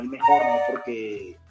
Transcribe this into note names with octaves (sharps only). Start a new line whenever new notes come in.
A#5
F#5
D#5
D5